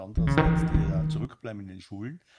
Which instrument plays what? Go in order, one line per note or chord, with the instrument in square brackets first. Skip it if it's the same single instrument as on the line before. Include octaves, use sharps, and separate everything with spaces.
[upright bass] E3
C#3
D#3
E3
D#3